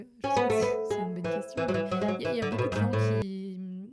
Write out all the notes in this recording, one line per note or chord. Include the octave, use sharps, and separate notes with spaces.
C#4
B3
A3
B3
G#3
E3
E3
F#3
E3
F#3
G#3
F#3
E3
D3
A2
B2
F#2
G#2
A2